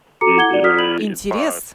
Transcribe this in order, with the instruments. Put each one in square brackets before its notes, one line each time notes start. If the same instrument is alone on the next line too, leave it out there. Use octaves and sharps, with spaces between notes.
[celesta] F#4 A4 A#5 D6 C#7
E4 F#5 G#6 G7
F#4 D5
D#6 F6 B6
B5 F#7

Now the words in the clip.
и э, интерес.